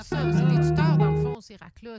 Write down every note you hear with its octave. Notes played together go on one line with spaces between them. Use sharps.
D#2 F#4
F4
D#3 F#3 F#4
F#4
D#2 F4
D#3 F#3 F#4
D#2 G#4